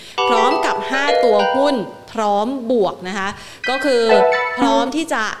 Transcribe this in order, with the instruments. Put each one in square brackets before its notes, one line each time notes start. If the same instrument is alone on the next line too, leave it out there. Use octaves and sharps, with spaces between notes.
[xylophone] G4 B4 F#5 A5 B5 D6
G#4 G5 B6
E5 A5 D#6
D5 F#6 D#7
A#4 B4 D#5 F5
G5 A#5 B5 F#6 G6
[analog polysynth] G6 B6 D#7
B4 E5 F#5 A5
B5 E6 A6 C#7
C#4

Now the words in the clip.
พร้อมกับ 5 ตัวหุ้น พร้อมบวกนะคะก็คือพร้อมที่จะ